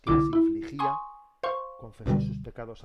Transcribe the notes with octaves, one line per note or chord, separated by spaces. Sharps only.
C2 D3 E4 D6
E4
G#5 C6 C#6 D#6
C5 F5 C6 C#6
C#2 B2 D3 G3